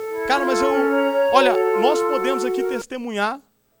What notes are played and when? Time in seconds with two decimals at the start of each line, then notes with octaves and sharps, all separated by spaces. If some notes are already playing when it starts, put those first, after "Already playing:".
Already playing: A4
0.09 E4
0.29 F4
0.49 A4
0.70 C#4
0.90 C#5 A#5
1.11 C#5
1.32 F#4
1.51 A4
1.72 F4
1.92 A4
2.13 F#4
2.33 F#4
2.53 A#4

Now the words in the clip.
Cara, mas eu, olha, nós podemos aqui testemunhar